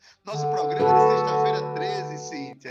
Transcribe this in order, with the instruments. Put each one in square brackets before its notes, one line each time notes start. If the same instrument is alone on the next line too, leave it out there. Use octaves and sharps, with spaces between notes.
[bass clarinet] D3
[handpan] F#4 A4 B4